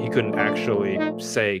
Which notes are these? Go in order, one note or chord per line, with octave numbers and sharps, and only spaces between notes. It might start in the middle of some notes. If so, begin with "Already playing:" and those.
Already playing: A#2 F3 A3 D4
D4 D5
D#4 D#5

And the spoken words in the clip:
he couldn't actually say